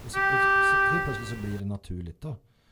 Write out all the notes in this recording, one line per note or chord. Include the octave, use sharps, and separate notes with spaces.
G4